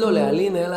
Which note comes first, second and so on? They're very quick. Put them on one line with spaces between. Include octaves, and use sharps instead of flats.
B4 G#3 A4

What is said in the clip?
לו להלין אלא